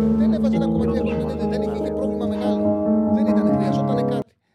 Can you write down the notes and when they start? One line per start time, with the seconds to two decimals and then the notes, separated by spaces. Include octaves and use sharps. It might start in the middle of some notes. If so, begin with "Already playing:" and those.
Already playing: D#2 A3
0.12 A3
0.34 A3
0.54 E3
0.75 D#2
0.96 G#3
1.17 D#3
1.38 G#3
1.59 A4
1.81 D#4
2.02 G#3
2.22 G#2
2.44 G#2
2.65 G#2
2.85 A3
3.07 G#2
3.28 G#2
3.48 C#3
3.70 C#3
3.91 B3